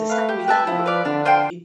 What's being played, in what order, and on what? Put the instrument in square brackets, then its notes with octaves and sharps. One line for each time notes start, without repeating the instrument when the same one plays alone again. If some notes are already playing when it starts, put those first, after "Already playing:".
Already playing: [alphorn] A3
[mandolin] B4 F5
G4
B4 E5 A5
[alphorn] F3 [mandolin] E4
[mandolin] B4 D5 F5
[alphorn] D3 [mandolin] D4
[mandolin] F4 C5 G5